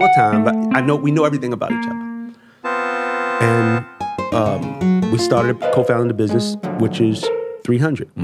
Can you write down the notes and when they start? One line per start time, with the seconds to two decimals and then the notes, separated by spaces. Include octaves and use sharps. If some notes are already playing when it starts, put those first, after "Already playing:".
0.01 F#5
0.32 A3
0.71 C4
1.70 A#3
2.64 B3 C4 F4 A5
4.00 G#5
4.18 C5
4.32 D#4
4.46 C#3
4.62 C#3
4.81 F#3
5.02 A3
5.19 F4
5.37 G#3
5.62 B4 C5 D#5 F5
6.29 G#3 G#4
6.63 A2 D3 F3 F#3
7.23 A4 A#4 C5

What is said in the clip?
the time, but I know we know everything about each other. And um, we started co-founding the business, which is 300